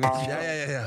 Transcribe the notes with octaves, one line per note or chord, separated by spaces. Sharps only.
C3